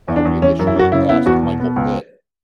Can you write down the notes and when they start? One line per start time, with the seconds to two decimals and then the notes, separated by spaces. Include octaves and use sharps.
0.08 E2
0.16 D4
0.25 E2
0.42 E3 C#4
0.59 F#2
0.67 E4
0.76 F#2 F#4
0.92 C#3 E4
1.09 B3 E4
1.26 E2 F#4
1.43 B2
1.60 B3
1.76 C#2